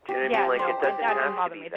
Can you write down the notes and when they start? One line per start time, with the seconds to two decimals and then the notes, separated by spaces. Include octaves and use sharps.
0.09 G4
0.34 G4
0.59 C5
0.83 G4
1.08 G#4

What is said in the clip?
Do you know what yeah, I mean? Like no, it doesn't that have bother to be me.